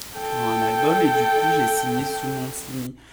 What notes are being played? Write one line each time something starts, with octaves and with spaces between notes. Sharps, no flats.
A4 G5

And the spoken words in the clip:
pour un album et du coup j'ai signé sous le nom de Slimy.